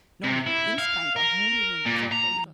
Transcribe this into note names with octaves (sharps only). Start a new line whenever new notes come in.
C3
E4
F5
A#4
A#2
A#5